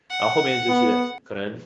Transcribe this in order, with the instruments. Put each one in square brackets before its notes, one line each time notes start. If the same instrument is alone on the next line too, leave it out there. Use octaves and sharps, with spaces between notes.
[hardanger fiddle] F#5
[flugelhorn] B3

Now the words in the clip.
然后后面就是。可能